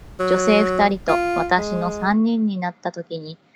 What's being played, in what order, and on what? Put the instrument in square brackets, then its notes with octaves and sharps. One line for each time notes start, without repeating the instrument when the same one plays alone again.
[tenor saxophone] F#3
F4
G#3